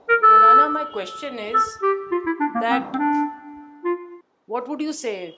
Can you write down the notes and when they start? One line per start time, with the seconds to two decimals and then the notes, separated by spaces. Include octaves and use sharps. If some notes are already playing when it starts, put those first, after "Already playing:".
0.09 A#4
0.23 A4
1.54 A4
1.82 G4
2.11 F4
2.26 E4
2.40 D4
2.55 A#3
2.70 C4
2.94 C4
2.98 D4
3.85 F4